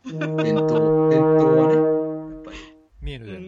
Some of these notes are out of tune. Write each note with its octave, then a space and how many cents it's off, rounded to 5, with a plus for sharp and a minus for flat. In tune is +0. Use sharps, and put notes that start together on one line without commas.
D#3 +15